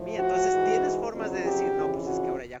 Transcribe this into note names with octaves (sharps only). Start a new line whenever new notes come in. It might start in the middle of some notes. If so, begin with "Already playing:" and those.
Already playing: A2 F3
F#4
G#2 E3
F2 C#3 F#3
G4
F2 C#3 E3
F#4